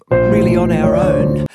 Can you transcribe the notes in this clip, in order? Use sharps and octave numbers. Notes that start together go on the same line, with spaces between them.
A#1 C5
A2 E3
A#1
A2 E3
D2 C#5
D5
D3 C#5
C5
D2